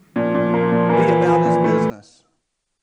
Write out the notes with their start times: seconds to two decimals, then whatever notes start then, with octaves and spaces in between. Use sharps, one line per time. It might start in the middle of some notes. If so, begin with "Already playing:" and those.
0.16 A#2 F3
0.35 A#2
0.54 A#3
0.72 A#2
0.89 E3 A#3
1.08 F3
1.26 E3 F3
1.45 A#2
1.64 A3